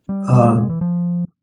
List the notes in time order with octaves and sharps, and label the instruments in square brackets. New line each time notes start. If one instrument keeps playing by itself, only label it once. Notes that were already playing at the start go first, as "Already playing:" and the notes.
[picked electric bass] G3
G3
G#3
G#3
E3
F3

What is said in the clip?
um,